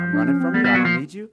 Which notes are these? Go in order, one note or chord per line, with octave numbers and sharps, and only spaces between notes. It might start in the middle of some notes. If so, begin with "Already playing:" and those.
Already playing: F3
D4
C#4
C4
G3 B3
G3
F#3
F3